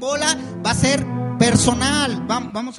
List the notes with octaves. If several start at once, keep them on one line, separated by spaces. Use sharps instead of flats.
F2 E3 A3 C4
A2 F3 A3
C3 G#3 C4
B2 B3
G#2 E3 G#3 C4
E2 B2 G#3
F2 C3 E3 B3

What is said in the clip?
bola, va a ser personal. Vamos